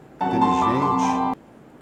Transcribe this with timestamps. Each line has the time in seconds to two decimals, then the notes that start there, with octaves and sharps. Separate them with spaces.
0.21 C2 C3 F#3 F#5 A5
0.41 A5 C6
0.62 B5 D6
0.76 B5
0.82 C2 C3 F#3 A5 C6
1.02 G5 B5